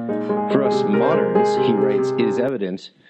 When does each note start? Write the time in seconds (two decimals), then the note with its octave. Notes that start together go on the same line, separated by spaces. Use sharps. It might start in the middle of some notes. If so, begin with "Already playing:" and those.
Already playing: A#2
0.09 G#3 D#4
0.29 G#3
0.37 G#4
0.51 G#3
0.65 G#4
0.72 C3
0.93 C3 A#4
1.02 C5
1.11 G#3 A#4
1.35 G#3 G#4
1.57 C3
1.77 C3
1.98 C3
2.19 C3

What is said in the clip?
For us moderns, he writes, it is evident